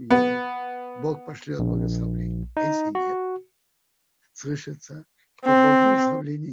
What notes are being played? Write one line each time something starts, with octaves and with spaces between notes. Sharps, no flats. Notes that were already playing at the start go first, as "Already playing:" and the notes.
B3
A#1
D#4
F#4
C4